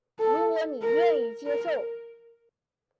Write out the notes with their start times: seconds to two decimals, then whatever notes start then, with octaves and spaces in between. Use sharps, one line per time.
0.19 A4
0.82 A#4
1.46 A#4